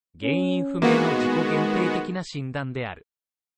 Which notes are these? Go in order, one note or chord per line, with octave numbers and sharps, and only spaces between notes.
C#4
D#3 G#3 A#3 B3 F#4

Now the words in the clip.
原因不明の自己限定的な診断である。